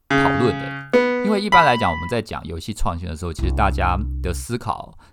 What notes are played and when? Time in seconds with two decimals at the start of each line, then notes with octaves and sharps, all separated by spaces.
0.10 C#3
0.93 B3
1.52 B5
3.39 C2 D4